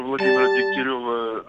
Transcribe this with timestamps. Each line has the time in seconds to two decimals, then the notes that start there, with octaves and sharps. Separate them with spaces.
0.20 G3 A5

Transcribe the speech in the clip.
Владимира Дегтярева.